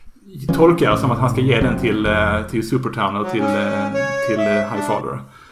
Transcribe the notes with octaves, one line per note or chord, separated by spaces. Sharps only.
E3 F3 C#4
A1
G1 F#2 F#3 C4
F1
F#3
C#4
C#5
E5
D4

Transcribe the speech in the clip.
tolka som att han ska ge den till, eh, till Supertown och till, eh, till Highfather.